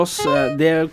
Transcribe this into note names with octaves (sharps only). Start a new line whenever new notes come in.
G#4
C5
D#5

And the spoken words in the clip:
oss. Det